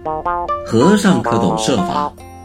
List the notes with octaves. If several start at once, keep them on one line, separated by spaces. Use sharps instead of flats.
D#3
F3
D5
B4
E3
A#2
A2
F4
D3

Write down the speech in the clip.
：“和尚可懂射法？”